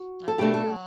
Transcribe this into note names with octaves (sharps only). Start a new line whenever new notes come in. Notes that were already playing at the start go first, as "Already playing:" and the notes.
Already playing: F#4
A4
B2 A3 D4 G4
A4